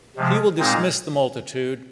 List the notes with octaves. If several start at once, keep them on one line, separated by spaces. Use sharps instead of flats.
C3 F3 G#3
A#2 G#3 C4 D#4